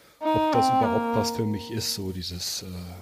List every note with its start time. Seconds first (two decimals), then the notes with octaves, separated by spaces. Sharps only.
0.23 D#4
0.54 C4
0.85 A#3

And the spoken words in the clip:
ob das überhaupt was für mich ist, so dieses äh,